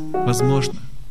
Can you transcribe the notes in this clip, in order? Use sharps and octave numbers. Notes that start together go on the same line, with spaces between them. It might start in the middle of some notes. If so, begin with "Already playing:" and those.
Already playing: D#3
F#3 F#4
F#3 G#4